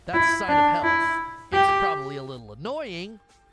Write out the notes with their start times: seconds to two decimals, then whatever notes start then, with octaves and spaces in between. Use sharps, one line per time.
0.13 E4
0.48 D4
0.83 E4
1.53 G4